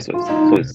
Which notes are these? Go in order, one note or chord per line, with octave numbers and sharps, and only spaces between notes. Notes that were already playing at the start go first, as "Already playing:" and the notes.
F4
D#4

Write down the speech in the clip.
そうです、そうです。そうです。